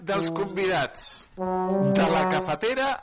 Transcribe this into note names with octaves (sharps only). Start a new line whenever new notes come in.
E3
F#3
G3
F#3